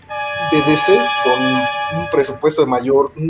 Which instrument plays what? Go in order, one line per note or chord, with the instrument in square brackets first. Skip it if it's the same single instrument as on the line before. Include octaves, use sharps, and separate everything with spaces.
[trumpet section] D5 G#5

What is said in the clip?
de, DC con un presupuesto de mayor,